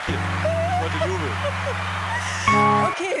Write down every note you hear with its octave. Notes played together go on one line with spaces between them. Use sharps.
F#2 E3
G#2 C#3 G#3 C#6